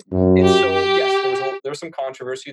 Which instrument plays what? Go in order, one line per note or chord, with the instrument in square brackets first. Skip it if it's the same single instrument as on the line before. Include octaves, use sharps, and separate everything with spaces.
[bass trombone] F#2
[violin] G4
G4